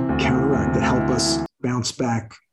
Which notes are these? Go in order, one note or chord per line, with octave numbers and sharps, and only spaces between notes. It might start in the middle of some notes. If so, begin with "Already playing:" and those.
Already playing: C3 E3 C4
D2
D2
E3
D2
C3
D2
E4
E4
E3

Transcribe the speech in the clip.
counteract, that help us bounce back